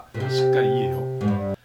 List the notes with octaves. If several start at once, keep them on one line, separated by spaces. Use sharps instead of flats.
A#2
C3
G#2
G2